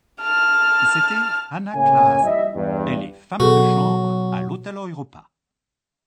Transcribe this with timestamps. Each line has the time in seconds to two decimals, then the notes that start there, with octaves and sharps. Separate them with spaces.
0.22 A5 F6
1.74 A2 C#3 A#3 C#4 G#5
2.24 A#1 G3 E4 D#5 E5
2.55 E2 G2
3.40 B2 F#3 F#4 G#4 A4